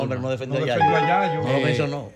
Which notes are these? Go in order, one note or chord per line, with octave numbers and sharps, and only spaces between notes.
G#5
A4
G#5
B4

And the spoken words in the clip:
nombres, no defendió No a defendió a Yayo. Yayo. No lo mencionó.